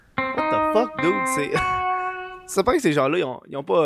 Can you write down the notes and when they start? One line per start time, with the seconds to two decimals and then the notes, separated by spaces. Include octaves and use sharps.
0.18 C4
0.38 D#4
0.99 C4
1.56 F#4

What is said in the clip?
what the fuck, dude? C'est. sais pas que ces gens-là, ils ont, ils ont pas.